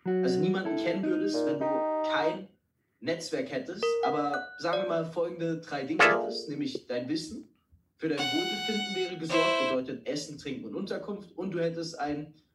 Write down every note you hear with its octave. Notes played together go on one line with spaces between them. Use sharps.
F#3 F#4
E4 A4
D#4
A#2
D#4 G4
A#4
F#5
F#6
D5
A#3 F4 G#4 A4 D5 E5
F#5
E4 C5